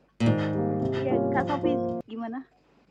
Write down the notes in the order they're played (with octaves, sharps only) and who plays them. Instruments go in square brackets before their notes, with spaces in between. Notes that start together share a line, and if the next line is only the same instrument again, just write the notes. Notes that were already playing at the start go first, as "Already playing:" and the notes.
[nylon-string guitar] A#2
[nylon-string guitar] G#2 [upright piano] D#3
[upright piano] G3 A#3
C3
G3 A#3 C#4 F4
F3
A#3 F4 C5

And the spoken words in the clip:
Iya, Kak Sofi gimana?